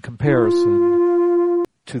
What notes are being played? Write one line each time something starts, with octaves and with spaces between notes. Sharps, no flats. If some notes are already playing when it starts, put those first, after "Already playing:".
E4
F4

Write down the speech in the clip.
comparison to